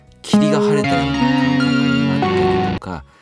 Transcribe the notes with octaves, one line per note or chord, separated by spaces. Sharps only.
G#3
C#3 F5
A#5
F6
G2 F3 F#4